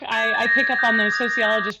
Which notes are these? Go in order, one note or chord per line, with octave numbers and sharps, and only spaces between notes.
D6 G6 G#6
G#6
A6
D6 G6 A#6
A6
G#6
D#6 F#6 G6
D#6 F#6
D6 F6 G6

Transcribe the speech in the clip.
I, I pick up on the sociologist